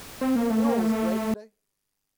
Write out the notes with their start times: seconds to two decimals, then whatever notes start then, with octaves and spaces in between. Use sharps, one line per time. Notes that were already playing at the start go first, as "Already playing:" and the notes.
0.21 C4
0.36 A#3
0.50 A3
0.64 A#3
0.79 A3